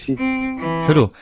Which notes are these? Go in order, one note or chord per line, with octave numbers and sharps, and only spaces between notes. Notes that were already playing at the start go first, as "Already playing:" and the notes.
C4
E3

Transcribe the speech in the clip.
فيه. حلو.